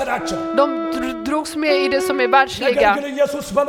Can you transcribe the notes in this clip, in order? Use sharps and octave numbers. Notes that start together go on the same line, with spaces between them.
E4
F#4
F#4